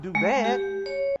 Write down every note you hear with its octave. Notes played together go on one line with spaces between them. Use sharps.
G#3
G4
C#5